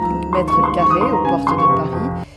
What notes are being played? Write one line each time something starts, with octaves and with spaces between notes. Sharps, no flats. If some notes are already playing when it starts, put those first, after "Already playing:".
Already playing: G#2 F3 A#5
G#2
D#3 C6
C#6
G#2
C6
D#3 C#6
D#6
G2 C6
A#5
C#3 G#5
F2 C6
C#6
C3
F2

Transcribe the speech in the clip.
mètres carrés aux portes de Paris